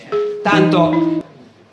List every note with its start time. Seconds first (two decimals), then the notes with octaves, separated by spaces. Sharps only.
0.12 G#4
0.52 E3 D#4
0.93 E4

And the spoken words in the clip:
Tanto